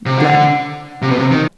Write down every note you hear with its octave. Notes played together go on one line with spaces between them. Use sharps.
C3
D3
C3
B2
C3
D#3